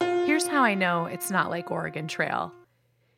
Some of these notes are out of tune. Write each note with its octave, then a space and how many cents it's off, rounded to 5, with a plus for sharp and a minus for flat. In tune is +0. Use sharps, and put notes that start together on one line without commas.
F4 +15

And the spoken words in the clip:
Here's how I know it's not like Oregon Trail.